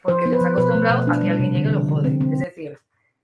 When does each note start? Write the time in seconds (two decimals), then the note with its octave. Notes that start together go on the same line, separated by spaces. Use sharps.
0.08 F3 C5
0.26 B3
0.33 B4
0.41 F3
0.58 B2 B4
0.74 A3
0.90 B2
1.07 D4
1.23 G3
1.39 C3
1.55 D3
1.72 F3
1.89 D3
2.04 C4
2.21 C4